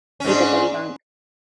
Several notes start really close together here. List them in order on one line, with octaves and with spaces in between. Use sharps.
C#4 G#2 D4